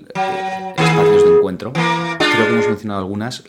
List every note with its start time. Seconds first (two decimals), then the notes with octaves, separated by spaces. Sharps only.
0.15 F#3
0.78 D#3 A#3 G#4
1.75 E3 A#3
2.20 G#3 D4 F4